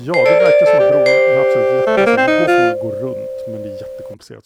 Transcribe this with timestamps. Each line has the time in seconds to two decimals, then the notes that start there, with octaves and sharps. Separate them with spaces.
0.14 C5
0.25 A4 D5
0.39 A#4
0.46 D5
0.66 A4
0.80 G4
0.92 G4
1.06 C5
1.87 A3
1.97 G3
2.06 A#3
2.17 C4
2.27 D#4
2.48 F4